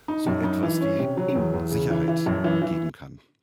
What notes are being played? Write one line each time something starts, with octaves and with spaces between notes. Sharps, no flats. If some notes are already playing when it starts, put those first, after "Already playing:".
D#4
F#2
D#4
E3
C#4
C3
F#3
E2
E2
C#3
E3
E3
F#2
E3
E3